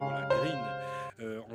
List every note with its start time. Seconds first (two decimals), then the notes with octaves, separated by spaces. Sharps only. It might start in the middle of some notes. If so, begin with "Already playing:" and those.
Already playing: C#3 G#3 C#4 G4 F5
0.30 C5